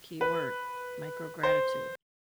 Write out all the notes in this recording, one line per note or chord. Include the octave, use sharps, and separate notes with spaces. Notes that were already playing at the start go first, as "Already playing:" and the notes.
B4
C5